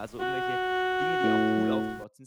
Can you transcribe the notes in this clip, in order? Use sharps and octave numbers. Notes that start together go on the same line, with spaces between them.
F#4
A2